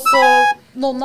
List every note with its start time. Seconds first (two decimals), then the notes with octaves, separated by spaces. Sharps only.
0.06 E6
0.14 B5
0.22 G#5